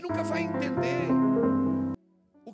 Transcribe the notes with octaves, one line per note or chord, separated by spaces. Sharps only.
G#2 E4
F3
C4
C3 F4
E3
C4
G#3
A#3
G2 C4
E3